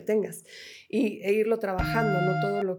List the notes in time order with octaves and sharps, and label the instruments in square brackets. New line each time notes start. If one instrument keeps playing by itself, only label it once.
[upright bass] D#3 [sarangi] F5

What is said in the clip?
tengas y, e irlo trabajando, no todo lo